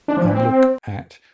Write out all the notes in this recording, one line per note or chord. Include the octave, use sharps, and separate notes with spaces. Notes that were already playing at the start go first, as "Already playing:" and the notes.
D4
F3
E3
C4